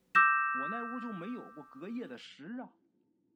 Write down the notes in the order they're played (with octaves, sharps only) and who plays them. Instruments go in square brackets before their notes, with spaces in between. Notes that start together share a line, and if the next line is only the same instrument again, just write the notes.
[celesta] D6 E6 G6 A#6 E7